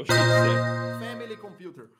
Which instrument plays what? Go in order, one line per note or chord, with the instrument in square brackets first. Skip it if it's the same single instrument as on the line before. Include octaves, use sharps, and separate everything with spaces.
[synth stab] A#2 C5 D#5